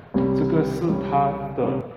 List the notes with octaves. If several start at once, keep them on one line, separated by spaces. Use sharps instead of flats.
C2 C3 G3 C#4
C2 C3 G3 C#4
C3 G3 C#4